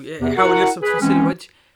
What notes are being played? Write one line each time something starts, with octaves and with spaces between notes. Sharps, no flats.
E2 C3
E4 F#4 A#4 F#5
G#4 B4
E3 G#3 C4 C#4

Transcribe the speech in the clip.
يحاول يرسم تفاصيل الوجه